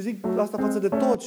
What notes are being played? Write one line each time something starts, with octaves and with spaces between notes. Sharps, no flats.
F#3 A3
G#3 C4
A3 C#4